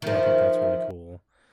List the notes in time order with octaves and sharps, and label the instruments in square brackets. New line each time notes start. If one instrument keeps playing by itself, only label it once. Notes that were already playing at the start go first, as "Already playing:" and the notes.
[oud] D#3 F3 [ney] E5